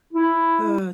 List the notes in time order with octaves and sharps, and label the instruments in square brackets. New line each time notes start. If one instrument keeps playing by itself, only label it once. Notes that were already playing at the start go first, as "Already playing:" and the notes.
[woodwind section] E4